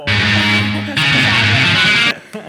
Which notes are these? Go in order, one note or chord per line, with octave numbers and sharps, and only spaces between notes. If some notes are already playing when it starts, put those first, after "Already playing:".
G#2
F#2
G#2
D#3
C#3
C3
G#2
A#2
G#2
C3
F3
F#3
G#3
A#3